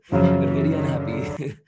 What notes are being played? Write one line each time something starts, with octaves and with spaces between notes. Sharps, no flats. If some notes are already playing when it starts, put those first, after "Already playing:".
F#2 C#3 F3 F#3
E3
D#3
D3